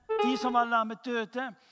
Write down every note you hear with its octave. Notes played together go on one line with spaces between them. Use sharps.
A4
G#4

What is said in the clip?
de som var lammet, døde.